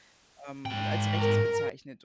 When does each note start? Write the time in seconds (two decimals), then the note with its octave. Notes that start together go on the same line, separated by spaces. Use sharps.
0.66 G#2 G5
1.18 A#4